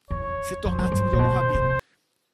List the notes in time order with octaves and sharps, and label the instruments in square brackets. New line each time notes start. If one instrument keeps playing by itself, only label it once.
[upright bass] E2 [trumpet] C#5
[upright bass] F2 [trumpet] C5
[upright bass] F#2
G2
A#2
B2
C3